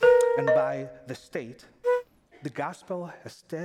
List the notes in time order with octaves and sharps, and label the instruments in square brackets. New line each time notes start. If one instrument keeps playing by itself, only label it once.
[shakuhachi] A#4 [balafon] B4
[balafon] D#5
[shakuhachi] B4